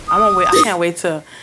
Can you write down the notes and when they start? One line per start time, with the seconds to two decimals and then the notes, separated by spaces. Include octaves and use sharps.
0.08 D#6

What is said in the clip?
I'm gonna wait. I can't wait till